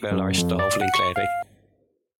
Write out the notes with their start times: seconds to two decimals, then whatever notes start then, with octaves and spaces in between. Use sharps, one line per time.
0.11 F#2
0.38 F2
0.59 D5
0.81 F#5
0.94 C#6
1.16 F5